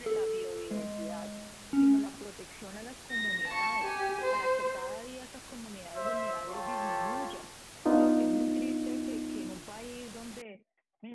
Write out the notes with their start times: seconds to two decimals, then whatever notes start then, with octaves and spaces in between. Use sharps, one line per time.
0.06 A4
0.71 G#3
1.73 C#4
3.11 A#6
3.48 A5 C#6
3.84 G4 G#5
4.21 C5
5.95 C5 E5
6.48 F4 G4 A4 C#5
7.86 B3 D4 D#4 F4